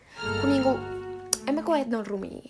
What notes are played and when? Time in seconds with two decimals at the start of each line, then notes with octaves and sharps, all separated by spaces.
0.17 G1 G#3 A#3 A4 A#5 F6
0.70 F#4
1.32 A3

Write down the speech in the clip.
Kun niinku, en mä koe, että ne on rumia.